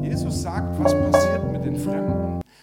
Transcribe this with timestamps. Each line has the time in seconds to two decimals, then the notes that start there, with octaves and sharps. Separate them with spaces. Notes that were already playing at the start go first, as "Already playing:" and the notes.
Already playing: G1
0.13 F2
0.35 F2
0.56 F2
0.78 D3
0.85 C#5
1.00 F2
1.14 C#5
1.21 G3
1.42 F1
1.65 D3
1.86 G3
2.08 F2